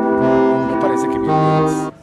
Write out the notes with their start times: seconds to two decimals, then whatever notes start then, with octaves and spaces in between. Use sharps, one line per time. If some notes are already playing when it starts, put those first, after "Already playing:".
Already playing: A3 C4 E4 G4 B4
0.20 C3
0.73 C4 E4 G4
1.26 D#3